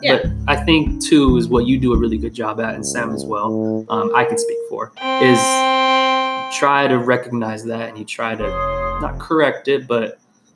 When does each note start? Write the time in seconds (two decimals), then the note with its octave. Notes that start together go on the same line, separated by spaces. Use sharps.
0.24 C#2 G#2
0.86 C#4 D#4
1.28 E3
1.56 C#2 C3
1.94 C#2 D4
2.65 C#2
3.44 A2
3.90 A#4
4.99 C4 G5
8.41 F1 C#5 C6 D#6